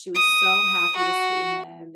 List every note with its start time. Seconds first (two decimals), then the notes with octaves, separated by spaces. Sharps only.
0.15 D#6
0.97 F#4